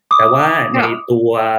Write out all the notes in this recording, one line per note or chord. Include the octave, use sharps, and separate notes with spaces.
D6 D#6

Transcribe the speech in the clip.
แต่ว่าในตัว